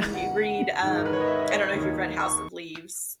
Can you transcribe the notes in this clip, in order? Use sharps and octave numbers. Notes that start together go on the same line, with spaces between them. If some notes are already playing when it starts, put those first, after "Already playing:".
Already playing: E2 C#3 E3 A#3 D#4
F#5
F#5
G#2 D#3 G#3 D#4
A#4
B4
C#5
D#5
E5
D#5
C#5
D#2 D#3 A#3 D#4
C#6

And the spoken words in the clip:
when you read, um, I don't know if you've read House of Leaves.